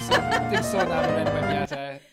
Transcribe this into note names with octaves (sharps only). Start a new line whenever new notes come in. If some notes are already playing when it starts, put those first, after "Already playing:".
Already playing: A#2
E1 F#5
F5
D3 F#5
A#2 F5
E5
A#2 D#5
B3 D5
C5
B3
D5
G#2 D#5
G#1 D5
G3 F5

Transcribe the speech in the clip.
sôn, dim sôn am yr enwembiadau